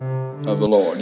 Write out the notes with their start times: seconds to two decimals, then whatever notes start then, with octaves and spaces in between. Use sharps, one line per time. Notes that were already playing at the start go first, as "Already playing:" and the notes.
Already playing: C3
0.35 D3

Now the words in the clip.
of the Lord.